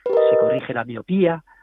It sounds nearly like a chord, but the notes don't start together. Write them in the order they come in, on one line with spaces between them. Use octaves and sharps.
B4 G4 A#4 D#5